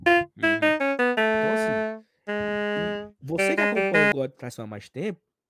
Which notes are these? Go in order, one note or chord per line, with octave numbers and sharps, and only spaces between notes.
F4
E4
D#4
C#4
B3
A3
G#3
G3
G#3
G3
G#3